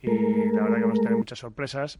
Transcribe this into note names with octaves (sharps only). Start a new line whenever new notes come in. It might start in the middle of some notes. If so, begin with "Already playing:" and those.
G#3 A3 A#4